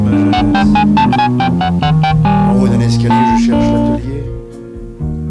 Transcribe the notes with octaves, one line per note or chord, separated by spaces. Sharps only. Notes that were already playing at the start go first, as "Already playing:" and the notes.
Already playing: G#2
D4
F#5
G#3 G5
G#5
B2 A5
G5
G#5
F2 G5
F#5
D#3 F#5
G5
G3 G#5
A#2
A#3 A5
D4